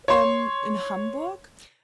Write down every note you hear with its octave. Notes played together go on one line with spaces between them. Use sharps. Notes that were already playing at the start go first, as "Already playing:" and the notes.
C#5 C6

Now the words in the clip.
ähm, in Hamburg,